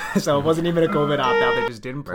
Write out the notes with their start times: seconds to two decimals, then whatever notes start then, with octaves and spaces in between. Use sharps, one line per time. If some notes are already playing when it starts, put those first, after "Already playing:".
0.87 G3 G#3
1.24 A#4 A5